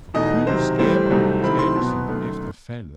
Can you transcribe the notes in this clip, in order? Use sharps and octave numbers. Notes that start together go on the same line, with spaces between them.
E2 B2 A3 D#4 D#5
C3 D#3 F#3 C5
A2 E3 G3 C5
C2 C3 F#3 A3 D#4
C3 D#3 A3 C4 E4 B5
C6
B2 F#3 B3
F#2 D#3 A3